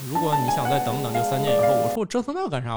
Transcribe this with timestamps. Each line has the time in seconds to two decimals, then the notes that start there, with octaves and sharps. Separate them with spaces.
0.15 D4 A5
0.32 A5
0.40 G#3
0.48 G#5
0.65 B3 F#5
0.90 G#3
1.14 G#3 F5
1.39 G#3
1.47 D5
1.59 D5
1.63 B3 F5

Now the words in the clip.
如果你想再等等，就三年以后。我说我折腾那干啥？